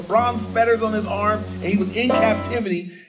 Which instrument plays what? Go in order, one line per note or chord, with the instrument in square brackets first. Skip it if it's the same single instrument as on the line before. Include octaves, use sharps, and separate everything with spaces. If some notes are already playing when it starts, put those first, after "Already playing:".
[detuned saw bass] F#2
[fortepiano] C4 D4 E4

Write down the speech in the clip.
bronze fetters on his arms, and he was in captivity.